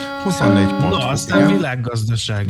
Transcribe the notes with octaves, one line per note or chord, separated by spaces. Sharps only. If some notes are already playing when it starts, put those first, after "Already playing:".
Already playing: C#4
G3 D4 G4 D5
G3 C#4 D4 G4 D5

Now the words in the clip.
24 pont. Na, aztán igen. világgazdaság.